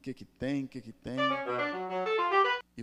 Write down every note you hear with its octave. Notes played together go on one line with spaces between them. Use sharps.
D5
C#4
B2
D4
F#3
F#3
A4
F4
G4
B4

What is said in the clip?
que que tem, o que que tem, e